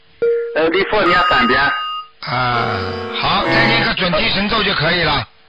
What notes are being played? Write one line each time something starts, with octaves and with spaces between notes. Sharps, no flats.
A#4
D#6
B2 A3 A#3
C3 E3 D#4 F4 C#5